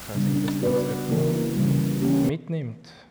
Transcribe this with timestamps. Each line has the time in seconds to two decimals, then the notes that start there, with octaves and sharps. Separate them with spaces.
0.14 C#3 G3 B3 D4
0.61 B3 F#4 B4 D5
1.08 C#3 E3 A#3 E4 A#4
1.55 C#3 E3 G3
2.02 E3 A#3 C#4 G4